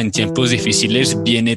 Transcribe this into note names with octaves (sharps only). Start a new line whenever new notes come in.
E3
G3
E3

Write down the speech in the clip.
en tiempos difíciles viene